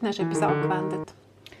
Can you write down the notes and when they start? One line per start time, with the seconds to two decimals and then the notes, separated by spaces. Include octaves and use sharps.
0.21 E3
0.35 D#3
0.48 D3
0.62 D#3